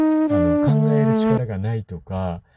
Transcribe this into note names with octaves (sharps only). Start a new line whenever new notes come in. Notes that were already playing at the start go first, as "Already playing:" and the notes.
Already playing: D#4
D4
A3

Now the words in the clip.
あの、考える力がないとか、